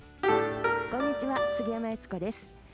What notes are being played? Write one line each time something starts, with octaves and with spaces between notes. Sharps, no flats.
G4
A2 A3 D4 A4
A#4
D5
D5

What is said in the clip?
こんにちは杉山悦子です。